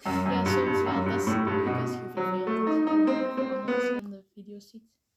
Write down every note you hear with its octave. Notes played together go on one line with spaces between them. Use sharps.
F#2
F#2
G2
G2
F#2
G2
A2
G2
B2
F#3
A3
D#4
D#4
C4
C4
B3